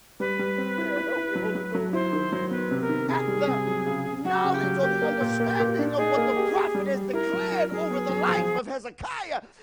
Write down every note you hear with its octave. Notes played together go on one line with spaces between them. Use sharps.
G3 B4
G3
C4
E4
E4
E4
F#3
F#3
F#3
E4 C5
D#3
F#3
B3 B4
C3
A#4
D#3
C3 G#4
G3
C3
F#3
C#3
C#3
F#3 F#4
C#3
G4
F#3
A#3 G4
A#3
A#2
A#3
A#2
D4
D#4 G#4
A#3
G4
G4
G3
G4
E4 A#4
F#3
E4
F#3 G#4
B3
F#3
F3